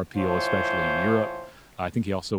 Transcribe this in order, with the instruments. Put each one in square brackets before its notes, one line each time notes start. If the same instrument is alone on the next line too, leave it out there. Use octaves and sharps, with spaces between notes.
[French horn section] A2 E3 F4 C5 C#5